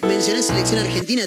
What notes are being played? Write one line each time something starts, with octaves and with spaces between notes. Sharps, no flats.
B3 E4 A4
B1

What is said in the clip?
mencionás selección argentina,